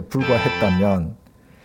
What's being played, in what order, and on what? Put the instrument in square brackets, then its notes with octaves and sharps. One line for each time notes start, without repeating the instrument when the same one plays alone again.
[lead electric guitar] F2 [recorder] A4 [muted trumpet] G5 [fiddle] A5 B5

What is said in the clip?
불과했다면